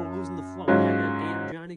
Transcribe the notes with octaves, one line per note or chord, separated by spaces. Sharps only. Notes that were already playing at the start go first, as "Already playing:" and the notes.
Already playing: F#2
G#2 F#3 C#4 F4